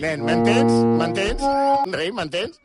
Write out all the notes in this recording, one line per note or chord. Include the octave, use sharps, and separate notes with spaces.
A#2
C#4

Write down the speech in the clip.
nen, m'entens? M'entens? Rei, m'entens?